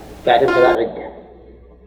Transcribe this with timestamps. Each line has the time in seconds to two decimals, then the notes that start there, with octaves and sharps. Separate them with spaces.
0.48 F4